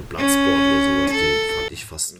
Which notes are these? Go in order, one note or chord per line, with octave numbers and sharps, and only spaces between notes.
C#4
A4